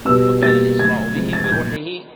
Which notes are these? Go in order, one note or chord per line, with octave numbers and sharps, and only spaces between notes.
B2 G3 B3 E6
B2 G3 A#3 A6
D3 F#3 A3 G#6
C3 F3 G#3 C4
A6
G#6
A#2 F#3 B3 G6